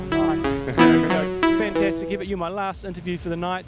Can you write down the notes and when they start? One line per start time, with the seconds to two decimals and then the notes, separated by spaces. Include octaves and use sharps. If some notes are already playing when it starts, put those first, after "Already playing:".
Already playing: F#3
0.12 E4
0.44 C#3
0.77 E3 B3 E4
1.10 F#3
1.43 E4
1.75 E3